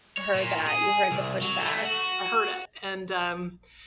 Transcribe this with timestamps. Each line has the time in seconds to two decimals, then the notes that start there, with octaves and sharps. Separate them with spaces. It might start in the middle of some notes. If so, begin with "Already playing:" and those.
0.17 C#5
0.34 A#2
0.67 G#4
1.11 C2
1.42 F#3
1.62 A3
1.85 F#4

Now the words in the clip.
You heard that. You heard the pushback. I heard it, and um,